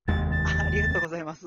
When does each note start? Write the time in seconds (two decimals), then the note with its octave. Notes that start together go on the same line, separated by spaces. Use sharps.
0.07 F1 D#2 D#3 G#3 A6
0.32 A6